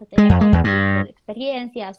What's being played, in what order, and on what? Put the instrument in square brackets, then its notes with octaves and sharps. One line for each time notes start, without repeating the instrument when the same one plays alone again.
[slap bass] G#3
F2
G#3
E2
G2